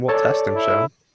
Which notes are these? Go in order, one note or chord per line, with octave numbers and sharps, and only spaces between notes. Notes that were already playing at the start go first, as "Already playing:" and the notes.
A4 C#5 D5 A5
E4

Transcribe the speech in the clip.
what testing's shown.